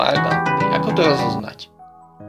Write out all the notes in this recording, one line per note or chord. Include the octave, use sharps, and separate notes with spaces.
E2 F#4
E2 G4
C#3 B4
G3 B4
E2
E2
C#3 F#4
G3